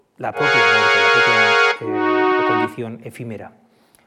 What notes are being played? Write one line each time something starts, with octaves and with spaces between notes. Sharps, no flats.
G#4 A#4 C#5 F5 F#5 G#5
D#4 F#4